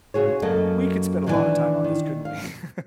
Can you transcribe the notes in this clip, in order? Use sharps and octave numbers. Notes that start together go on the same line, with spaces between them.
C#3 F#4 G#4 C#5
F#2 F#3 A#3 A4 D#5
D#3 E3 D4 D5 G#5
D#3
F5